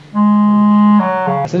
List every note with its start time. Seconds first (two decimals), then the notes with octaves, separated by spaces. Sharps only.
0.14 G#3
1.00 F#3
1.27 C#3